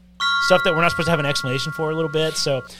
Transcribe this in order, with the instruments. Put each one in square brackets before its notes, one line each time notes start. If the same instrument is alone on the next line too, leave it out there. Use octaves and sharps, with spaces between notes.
[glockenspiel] C#6 F6 B6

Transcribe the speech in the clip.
stuff that we're not supposed to have an explanation for a little bit. So